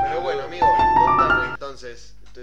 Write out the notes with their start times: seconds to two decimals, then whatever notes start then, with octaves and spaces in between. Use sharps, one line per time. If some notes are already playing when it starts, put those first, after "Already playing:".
Already playing: G5
0.62 A5
0.79 A5
0.96 A#5
1.07 D6
1.19 E6
1.30 F6